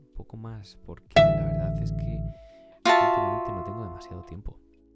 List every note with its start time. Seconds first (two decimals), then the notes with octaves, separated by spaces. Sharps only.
1.16 A1 D3 E3 E5
2.85 F4 F#4 E5 A5